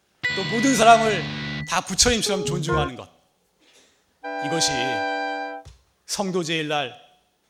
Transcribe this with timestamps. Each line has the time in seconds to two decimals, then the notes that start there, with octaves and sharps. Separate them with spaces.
0.25 D2 B4 B6
2.26 G#4
2.45 D3 B3
2.69 D2 F4 A#4 C5
4.25 D4 B4 E5 G5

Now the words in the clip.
또 모든 사람을 다 부처님처럼 존중하는 것. 이것이 성도 제일날